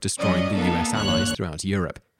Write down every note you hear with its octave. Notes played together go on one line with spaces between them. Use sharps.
F#3 C#4 D5 D#5
A#3 B3 D#4 A4
G1 D#2 D3 C#5 F#6